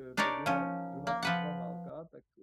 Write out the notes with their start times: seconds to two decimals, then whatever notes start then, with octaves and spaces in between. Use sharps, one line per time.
0.17 D4 D#4 G4 A#4 C#5 D5
0.46 F3 C#4
1.07 A#3
1.23 F3 B4 F#5